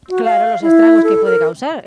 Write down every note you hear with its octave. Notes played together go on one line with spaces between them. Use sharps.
F#4
F5
E4
A4
A#4